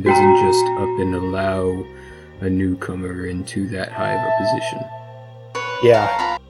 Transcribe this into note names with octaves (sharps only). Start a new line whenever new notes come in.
F#4 G5 A#5
E5 A5
B4 C#5
F5 A5 A#5
F4 A#5 B5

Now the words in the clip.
doesn't just up and allow a newcomer into that high of a position. Yeah.